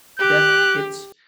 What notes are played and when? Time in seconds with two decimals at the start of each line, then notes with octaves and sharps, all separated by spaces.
0.19 G4 F#6